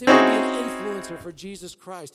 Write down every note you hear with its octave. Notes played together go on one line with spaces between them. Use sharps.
C4 C#4 D#4 E4 F#4 G#4